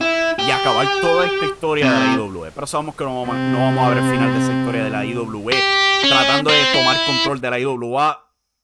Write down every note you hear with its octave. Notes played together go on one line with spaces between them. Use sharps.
E4
G4
C3
C3 C4
G4
C#4
C4
E4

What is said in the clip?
Y acabar toda esta historia de la IWE. Pero sabemos que no, vamos a ver el final de esa historia de la IWE tratando de tomar control de la IWA